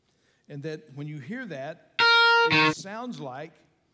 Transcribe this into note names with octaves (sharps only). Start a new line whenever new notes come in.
A#4
D#3